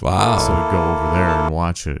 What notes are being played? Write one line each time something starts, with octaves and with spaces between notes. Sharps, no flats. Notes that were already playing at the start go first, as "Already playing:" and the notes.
A#3 E4 A4
A5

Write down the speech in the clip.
Wow. So we'd go over there and watch it.